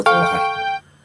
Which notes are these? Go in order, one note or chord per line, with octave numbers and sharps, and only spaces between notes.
A4 F5 G5 C#6